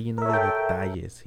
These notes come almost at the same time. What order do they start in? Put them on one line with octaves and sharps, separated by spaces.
A#4 E5 C#5 A4 G5